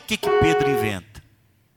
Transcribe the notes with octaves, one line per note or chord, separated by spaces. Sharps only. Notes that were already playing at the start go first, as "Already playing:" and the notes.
F#4 G#4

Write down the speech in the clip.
que, que Pedro inventa.